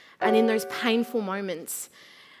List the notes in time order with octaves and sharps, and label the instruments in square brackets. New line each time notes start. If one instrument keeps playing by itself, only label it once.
[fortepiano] G4 C#5 F#5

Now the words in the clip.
and in those painful moments.